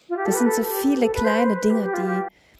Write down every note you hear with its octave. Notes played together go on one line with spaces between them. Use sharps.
F4
G4
A4
B4
A4
G4
B4
A4
B4
C5
B4
G4
G4
F4
G4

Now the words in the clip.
Das sind so viele kleine Dinge, die,